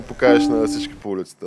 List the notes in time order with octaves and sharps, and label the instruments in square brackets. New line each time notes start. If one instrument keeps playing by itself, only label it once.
[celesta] D4